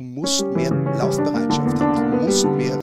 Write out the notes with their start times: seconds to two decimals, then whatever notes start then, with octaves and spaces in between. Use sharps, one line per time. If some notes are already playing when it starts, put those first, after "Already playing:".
0.24 C#4
0.39 G3
0.55 E3
0.71 C#3
0.86 C#4
1.02 G3
1.18 D4
1.34 A#3
1.50 D3
1.65 E2
1.81 D4
1.97 A#3
2.12 B3
2.27 G3
2.44 D3